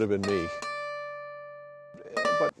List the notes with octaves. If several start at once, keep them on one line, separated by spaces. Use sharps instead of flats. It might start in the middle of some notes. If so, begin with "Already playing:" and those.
D#5
D5
D5
D#5
D5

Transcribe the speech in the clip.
have been me but